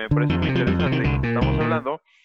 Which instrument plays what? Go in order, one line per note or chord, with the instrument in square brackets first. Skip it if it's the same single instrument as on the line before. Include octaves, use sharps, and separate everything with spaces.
[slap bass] D3
F2 D#3
D#3
C3
F3
F2 G3
F3
C3
D#3
C2 D3
A#2
C2 D#3
A#2